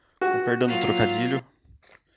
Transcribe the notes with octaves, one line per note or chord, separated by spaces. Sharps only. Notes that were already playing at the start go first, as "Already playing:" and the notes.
F#4
F#3 A#3 F4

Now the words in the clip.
com perdão do trocadilho.